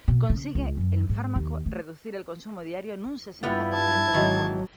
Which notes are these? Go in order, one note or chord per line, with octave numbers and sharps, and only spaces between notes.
B2
C#3
C#2
F#2
G#2
D#2
A3
G2 G3 B3 E4 F4
A5 G#6
G#1 D#3 E3 F#3